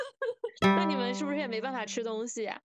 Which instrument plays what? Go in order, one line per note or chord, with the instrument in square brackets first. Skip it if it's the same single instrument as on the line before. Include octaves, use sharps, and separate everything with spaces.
[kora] G3 E5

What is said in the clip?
那你们是不是也没办法吃东西？